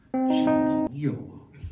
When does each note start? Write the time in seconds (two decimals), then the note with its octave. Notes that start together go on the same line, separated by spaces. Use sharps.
0.14 C4
0.30 D#4
0.47 D#4